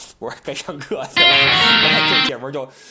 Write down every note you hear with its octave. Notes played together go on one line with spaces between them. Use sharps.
F4
C#3
D#2 F#4
A3 A#4
D#3
C4